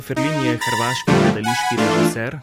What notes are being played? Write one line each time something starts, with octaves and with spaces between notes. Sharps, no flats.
D#4
A#5 B5 A6
F2 A#2 D3 F3 G3 A3
F#5 G#5 B5
E3 A3 D4 F4